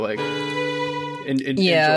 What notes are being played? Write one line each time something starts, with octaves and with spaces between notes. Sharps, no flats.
D3 G#4 A#4 B4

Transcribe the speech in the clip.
like en- en- Yeah.